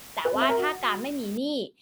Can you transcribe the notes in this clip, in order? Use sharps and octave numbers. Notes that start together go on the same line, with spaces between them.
B4
C4
E5
A#4
F#4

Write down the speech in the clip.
แต่ว่าถ้าการไม่มีหนี้